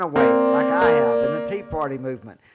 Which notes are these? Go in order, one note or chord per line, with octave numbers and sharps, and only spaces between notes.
A#3 C4 D5
A#3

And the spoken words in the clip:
awake, like I have, in the Tea Party movement.